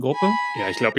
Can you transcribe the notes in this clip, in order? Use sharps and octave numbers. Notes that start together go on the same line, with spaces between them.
G#5 B5
A#5